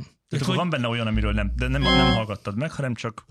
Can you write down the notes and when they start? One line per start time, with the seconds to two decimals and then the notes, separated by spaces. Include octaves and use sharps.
1.14 A#1
1.82 F#3 C4 C6 G#6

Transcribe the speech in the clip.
Tehát hogy akkor van benne olyan, amiről nem, de nem, nem hallgattad meg, hanem csak